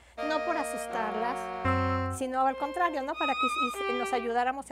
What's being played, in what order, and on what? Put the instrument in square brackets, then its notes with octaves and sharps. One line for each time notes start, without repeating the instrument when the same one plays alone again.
[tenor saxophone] A#3 [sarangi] D#5
[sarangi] F#3
[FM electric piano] F#2 E6 [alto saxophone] C4
[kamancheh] C5
D#6
G4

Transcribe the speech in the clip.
no por asustarlas, sino al contrario, ¿no? Para que nos ayudáramos